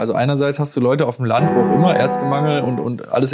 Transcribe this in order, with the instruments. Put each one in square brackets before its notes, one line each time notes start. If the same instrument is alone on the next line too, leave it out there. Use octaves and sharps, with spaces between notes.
[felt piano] E2 F#4 [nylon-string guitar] G3 [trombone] B3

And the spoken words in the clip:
Also einerseits hast du Leute auf dem Land, wo auch immer, Ärztemangel und, und alles